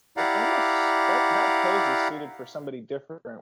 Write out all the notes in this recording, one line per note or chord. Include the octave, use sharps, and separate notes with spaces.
E4 G4 D5 F5 F#5 A#5